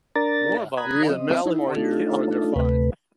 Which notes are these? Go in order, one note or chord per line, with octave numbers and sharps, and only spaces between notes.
D4 A#4 D5 A#5 A6
A#5 B5 D#6 F#6 G#6
C4 D#5
D#4 E4
A3 D4 D#4 F4 A4
D2 C3 A3 B4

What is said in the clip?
more yeah. about you either miss them or you or they're fine,